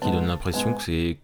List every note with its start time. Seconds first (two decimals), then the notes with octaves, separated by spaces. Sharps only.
0.02 G#2 G#3 B3 A5
0.53 G#2 G#3 B3 G#5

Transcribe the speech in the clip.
qui donne l'impression que c'est